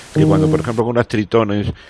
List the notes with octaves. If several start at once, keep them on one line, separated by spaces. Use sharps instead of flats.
D#3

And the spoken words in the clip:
que cuando, por ejemplo, con unas tritones,